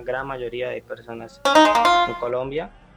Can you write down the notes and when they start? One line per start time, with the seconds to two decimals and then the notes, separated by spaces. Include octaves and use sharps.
1.45 C#4
1.55 D#4
1.65 G#3
1.75 A#3
1.85 F4